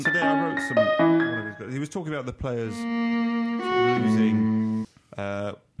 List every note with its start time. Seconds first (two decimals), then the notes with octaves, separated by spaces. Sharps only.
0.05 A6
0.22 C#4
0.57 A#6
0.77 D#5
0.99 E3
1.20 G#6
2.67 A#3
3.63 F#4
4.02 A2